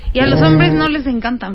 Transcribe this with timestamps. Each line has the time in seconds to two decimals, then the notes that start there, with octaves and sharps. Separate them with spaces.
0.20 C3
0.26 B2
0.32 D#3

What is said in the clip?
Y a los hombres no les encantan.